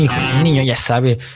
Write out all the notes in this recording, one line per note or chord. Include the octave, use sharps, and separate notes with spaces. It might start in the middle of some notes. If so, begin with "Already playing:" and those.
Already playing: F#2 D#3 F#3
B2
F#2 C3 D#3 F#3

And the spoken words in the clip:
hijo, un niño ya sabe